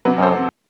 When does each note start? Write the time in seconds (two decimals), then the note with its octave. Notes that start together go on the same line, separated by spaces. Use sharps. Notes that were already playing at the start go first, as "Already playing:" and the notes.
0.05 C3 F#3 B4
0.22 A4 C5